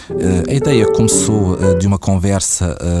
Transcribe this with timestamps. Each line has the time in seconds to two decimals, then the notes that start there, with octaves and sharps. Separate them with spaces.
0.10 E2 B2 F#3 G4
0.61 A4
0.72 G4
0.81 A4
1.11 F#2 D3 G3
1.63 B4